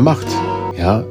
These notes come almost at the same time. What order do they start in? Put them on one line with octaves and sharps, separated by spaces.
A#3 E4 F#3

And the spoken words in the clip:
macht, ja,